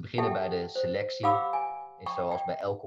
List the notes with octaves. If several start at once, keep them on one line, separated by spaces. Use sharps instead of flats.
G4 A4 E5 F#5 G5 A5
C5
G4 F5 F#5 B5 D6 E6
G#5
G5 C#6
G5